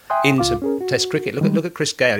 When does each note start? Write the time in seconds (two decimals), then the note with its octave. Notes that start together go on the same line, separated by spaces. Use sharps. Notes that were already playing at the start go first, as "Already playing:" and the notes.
0.10 E5 G5 G#5 C6 D#6 F#6
0.38 C#2 F4 F5 D6
0.62 C#4 G#4 A#4
0.81 F#4
1.41 D#3 G3 G#3